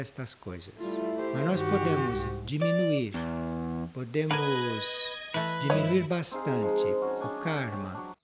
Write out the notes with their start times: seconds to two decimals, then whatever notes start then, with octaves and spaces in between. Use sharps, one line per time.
0.79 G3 A3 E4 F4
1.16 G4 C5
1.53 G2 D#3 F#4 G4
2.11 C2 G#2
2.61 D5
3.14 E2
4.31 D3 A#4 B4 D#5 G#5 G#6
5.34 E3 A3 B4
5.70 G2 F3 E4 C#5 D#5
6.31 C4 D#4 G#4 F5
6.61 F3 G#3 D#4 C5
7.02 C#4 F#4 F#5
7.20 C#4 D4 G#5
7.72 C#5 D5 G5
7.94 F#3 D4